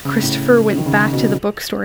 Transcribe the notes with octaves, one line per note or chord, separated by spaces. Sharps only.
C#3
A2
D#3
C#3
B2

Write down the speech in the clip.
Christopher went back to the bookstore